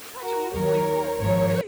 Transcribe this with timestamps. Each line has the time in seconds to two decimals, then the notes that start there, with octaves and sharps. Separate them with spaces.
0.20 F#4 A#4
0.53 D#2 D#3 F#3 A#4 C#5
1.20 G#1 G#2 F3 A#4 C#5